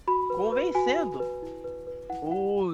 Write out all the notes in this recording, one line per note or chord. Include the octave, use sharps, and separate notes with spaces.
F#4 B5
B4
B4
F#4 G#5
F#4
B4
E4
B4
B4
E4 F#5
E4 F#5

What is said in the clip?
convencendo o